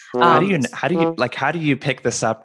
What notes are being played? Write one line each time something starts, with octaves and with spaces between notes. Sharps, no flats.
B2
E3